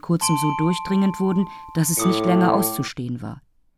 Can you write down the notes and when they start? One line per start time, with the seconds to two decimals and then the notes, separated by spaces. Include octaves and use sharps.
0.21 A5 C6 D7
1.97 A2 D6 D#6 C#7